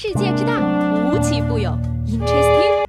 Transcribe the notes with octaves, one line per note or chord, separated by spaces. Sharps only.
C3 G#3 A#3 D4
F#3 A3 C4
D#2 A#2
G#4 D5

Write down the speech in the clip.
世界之大，无奇不有。Interesting，